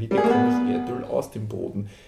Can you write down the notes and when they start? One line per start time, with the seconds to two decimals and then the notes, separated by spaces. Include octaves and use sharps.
0.11 G3
0.17 G#4
0.24 A#3
0.30 B3